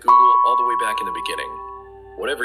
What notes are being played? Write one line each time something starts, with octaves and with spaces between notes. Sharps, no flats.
B5 C#6